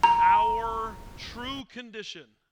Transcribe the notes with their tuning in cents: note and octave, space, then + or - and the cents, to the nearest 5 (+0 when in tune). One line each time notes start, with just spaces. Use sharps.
A#5 +0